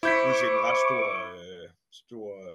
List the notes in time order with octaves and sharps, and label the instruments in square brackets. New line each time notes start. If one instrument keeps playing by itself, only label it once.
[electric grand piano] E4 G6 B6 [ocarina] C5 [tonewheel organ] C#6 D6